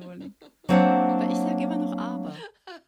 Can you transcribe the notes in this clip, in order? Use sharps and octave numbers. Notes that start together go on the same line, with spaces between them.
F#3 A#3 C4 D4 C#5 F#5